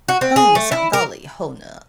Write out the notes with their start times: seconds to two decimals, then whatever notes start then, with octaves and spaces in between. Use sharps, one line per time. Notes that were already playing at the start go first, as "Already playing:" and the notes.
0.08 F#4
0.21 C4
0.36 G#4
0.55 A3
0.72 E4
0.93 A#4